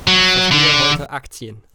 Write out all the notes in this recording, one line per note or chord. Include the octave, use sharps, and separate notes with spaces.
F#3
D3